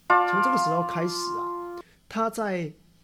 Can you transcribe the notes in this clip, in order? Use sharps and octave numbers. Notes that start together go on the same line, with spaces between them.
F4 D5 A5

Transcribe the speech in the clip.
从这个时候开始啊，他在